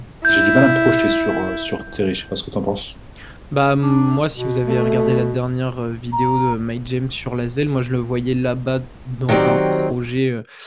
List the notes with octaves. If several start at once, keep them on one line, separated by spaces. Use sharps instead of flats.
E4 G6
D4
B2
A3
A#5
D#3 F#3 C4 G4 D5